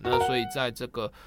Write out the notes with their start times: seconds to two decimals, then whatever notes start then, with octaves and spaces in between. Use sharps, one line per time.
0.05 F#4
0.13 A#4
0.21 F#5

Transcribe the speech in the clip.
那所以在这个